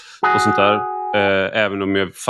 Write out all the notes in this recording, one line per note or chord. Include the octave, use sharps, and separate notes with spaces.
F#4 G#4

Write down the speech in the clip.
och sånt där. Eh, även om jag